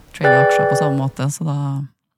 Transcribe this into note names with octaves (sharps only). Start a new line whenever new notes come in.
G#4 B4 D5 G5 F#6 A6